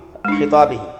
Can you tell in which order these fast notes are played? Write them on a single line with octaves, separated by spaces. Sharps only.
G#3 D4 D#4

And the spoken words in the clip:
خطابه.